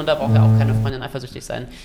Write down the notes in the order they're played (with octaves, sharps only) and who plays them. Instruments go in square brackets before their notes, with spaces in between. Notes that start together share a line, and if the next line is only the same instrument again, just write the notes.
[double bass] A2